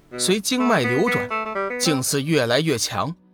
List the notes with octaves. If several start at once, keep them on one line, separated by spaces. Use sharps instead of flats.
B2
A3
B3
B3
A3
A3
G3
B3
C4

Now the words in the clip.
随经脉流转，竟似越来越强，